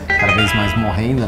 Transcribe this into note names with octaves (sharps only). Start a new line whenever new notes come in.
G4
G#4
D#5
F5
E4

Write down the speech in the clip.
cada vez mais morrendo, né?